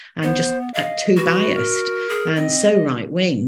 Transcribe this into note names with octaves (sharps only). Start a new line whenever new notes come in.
B3 C5
D#5 F5
F#4 B4
A#4
G#4
C4 D#5